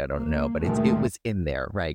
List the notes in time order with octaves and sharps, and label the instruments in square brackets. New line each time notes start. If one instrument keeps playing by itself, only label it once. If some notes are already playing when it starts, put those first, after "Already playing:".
[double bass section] A#3
D2 A#2 D#3 F3 G#3 A3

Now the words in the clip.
I don't know, but it's it was in there, right?